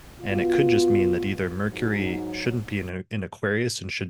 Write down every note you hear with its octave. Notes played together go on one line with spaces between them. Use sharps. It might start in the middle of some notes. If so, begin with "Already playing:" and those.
B2 F4
G#2 F#3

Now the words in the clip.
and it could just mean that either Mercury shouldn't be in, in Aquarius and should